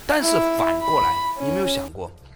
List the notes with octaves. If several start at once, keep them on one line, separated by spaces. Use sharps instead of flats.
E4
B5
C#4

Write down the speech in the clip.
但是反过来，你没有想过，